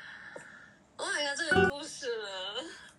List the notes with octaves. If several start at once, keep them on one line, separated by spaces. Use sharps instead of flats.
F#4 G4 F#6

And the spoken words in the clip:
我看一下这个故事呢，